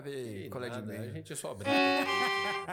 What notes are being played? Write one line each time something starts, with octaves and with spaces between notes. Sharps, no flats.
C#4 F#4
G4 C6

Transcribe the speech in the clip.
ver E qual é de a meio. gente só brinca com isso.